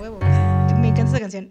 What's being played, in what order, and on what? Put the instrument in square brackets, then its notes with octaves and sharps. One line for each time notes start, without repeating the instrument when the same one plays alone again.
[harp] F#2 C#3